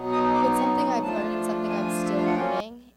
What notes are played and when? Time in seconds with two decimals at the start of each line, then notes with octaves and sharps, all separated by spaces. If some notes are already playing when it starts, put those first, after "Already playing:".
Already playing: B2 F#3 B3 D#4
0.12 D#6
0.34 D6
0.57 C#6
0.79 B5
1.01 F3 A3 D4 F4 A5
1.69 G#5
2.04 E5
2.16 F5
2.25 F#5
2.35 F#3 A#3 C#4 F4 G5